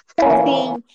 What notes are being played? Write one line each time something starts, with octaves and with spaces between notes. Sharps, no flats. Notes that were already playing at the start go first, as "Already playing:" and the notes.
E3 A#3 C#4 E4